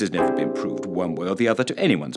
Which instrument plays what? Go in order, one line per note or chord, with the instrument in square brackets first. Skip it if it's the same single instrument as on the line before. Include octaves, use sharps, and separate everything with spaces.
[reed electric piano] C4 D4 E4 G4 G#4 C5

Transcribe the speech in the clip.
has never been proved one way or the other to anyone's